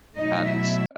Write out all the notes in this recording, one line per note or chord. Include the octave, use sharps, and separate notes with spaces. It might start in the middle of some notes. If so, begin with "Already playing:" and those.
B2 F#3 A3 D#4 D#5
E4 E5